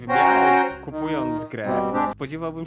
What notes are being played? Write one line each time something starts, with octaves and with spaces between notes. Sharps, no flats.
C#4 F#4 C5 G5 A#5
D#3
B2 G3 C4
G#3 C4 D4 G4